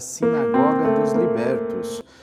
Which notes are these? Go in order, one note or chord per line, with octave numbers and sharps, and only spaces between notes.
A#3
C4
A3
A#3